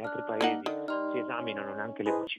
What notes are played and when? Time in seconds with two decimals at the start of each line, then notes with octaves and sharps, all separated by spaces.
0.04 D4 F6 F#6
0.41 A#3 D#4 F#5
0.66 D3 D#3
0.88 G3 D#4 D5 C6 F6
1.39 C#4
2.06 E4 G#4 B4 C5 D#5